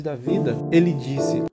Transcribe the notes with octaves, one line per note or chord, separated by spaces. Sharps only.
D#2 D3 F3 A3 D4
A2 E3 A3 D4 F4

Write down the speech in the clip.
da vida. Ele disse: